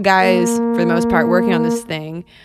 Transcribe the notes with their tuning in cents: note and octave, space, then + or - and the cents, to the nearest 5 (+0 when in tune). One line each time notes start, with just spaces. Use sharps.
A#3 +0